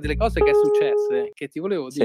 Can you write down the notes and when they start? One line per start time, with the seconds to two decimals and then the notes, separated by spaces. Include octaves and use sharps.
0.04 A#1
0.41 G#4